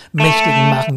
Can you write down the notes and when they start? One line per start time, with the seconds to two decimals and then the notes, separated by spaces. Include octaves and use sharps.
0.20 A3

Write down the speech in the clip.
Mächtigen machen.